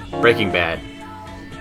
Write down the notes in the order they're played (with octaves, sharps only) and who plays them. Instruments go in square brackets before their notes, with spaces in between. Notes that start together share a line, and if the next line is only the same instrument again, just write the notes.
[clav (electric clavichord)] D#3 C#4 [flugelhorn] F4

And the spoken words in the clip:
Breaking Bad.